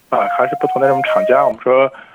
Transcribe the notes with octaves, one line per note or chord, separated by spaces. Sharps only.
F5
F#5
F5
D#5